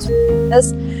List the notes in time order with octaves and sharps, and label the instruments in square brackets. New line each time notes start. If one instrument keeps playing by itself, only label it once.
[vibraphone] A#4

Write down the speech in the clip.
zufrieden ist.